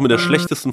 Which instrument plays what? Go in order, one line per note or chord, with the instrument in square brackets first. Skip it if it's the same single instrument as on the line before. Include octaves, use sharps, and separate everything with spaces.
[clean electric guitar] F3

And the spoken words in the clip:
mit der schlechtesten